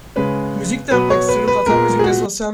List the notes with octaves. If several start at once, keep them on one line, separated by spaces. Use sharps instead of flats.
C#3 G#3 C#4 B4
B2 F#3 B3 B4
C#5
B4
B4
A#2 G#3 B3 A#4
G#4
F#4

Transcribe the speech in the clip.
Müzik de yapmak istiyorum. Zaten müzikle sosyal